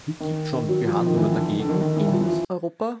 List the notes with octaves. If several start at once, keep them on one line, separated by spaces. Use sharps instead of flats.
D#3
D#3
F#3
F3
F3
D#3
E3
D3
D#3
D3
D#3
D#3
E3
F3
E3
F3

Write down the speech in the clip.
Glück gibt es schon Behandlungen dagegen. In Europa?